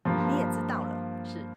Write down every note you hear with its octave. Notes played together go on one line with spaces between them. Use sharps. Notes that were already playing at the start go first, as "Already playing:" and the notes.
G2 F3 A#3 F4